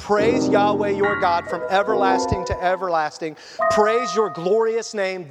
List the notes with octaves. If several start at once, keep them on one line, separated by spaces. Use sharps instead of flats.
F1 C4 D4 D#4 F#4 A#4
C6 C#6 F6 A#6 B6
B4 D#5
C4 F4 F#4 A#4
B4 C5 F5 A5
E5 F5 C6 D#6 A#6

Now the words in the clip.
Praise Yahweh your God from everlasting to everlasting. Praise your glorious name.